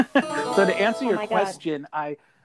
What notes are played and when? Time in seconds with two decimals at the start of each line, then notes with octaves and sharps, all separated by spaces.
0.22 D#4
0.30 D4
0.38 A4
0.45 B3
0.53 E5